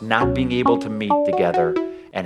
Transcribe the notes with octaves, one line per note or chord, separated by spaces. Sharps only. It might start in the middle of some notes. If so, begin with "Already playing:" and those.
C#2 B2 F#3 C#4
C#4
D4
F#4
F#4
E4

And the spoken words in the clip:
not being able to meet together and